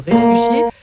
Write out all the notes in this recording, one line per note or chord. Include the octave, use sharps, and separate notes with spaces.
A#3